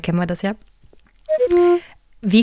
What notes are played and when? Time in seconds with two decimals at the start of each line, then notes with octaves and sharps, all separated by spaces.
1.29 D#5
1.39 B4
1.49 F4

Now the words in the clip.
kennen wir das ja. Wie